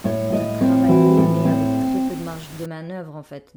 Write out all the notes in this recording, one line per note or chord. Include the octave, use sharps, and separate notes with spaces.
A2 C#5
A2 D#5
C4 C#5
E3 F#4
A2 A4
C4 C#5